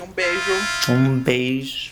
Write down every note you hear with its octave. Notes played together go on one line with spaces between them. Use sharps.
E4 F4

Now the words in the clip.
Um beijo. Um beijo.